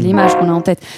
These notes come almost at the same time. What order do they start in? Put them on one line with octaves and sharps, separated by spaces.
D#4 C5 F#4 F5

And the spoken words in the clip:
l'image qu'on a en tête.